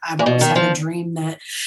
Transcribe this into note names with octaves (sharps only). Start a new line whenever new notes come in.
A#2
B2
D#3
F3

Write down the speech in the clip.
I've always had a dream that,